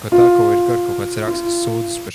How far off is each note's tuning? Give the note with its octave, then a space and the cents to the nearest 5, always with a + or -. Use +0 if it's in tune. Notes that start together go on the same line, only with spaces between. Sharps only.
F4 +10
F4 -25